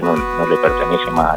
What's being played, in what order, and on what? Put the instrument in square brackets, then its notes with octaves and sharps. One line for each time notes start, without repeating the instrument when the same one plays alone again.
[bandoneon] B3 F#4 B4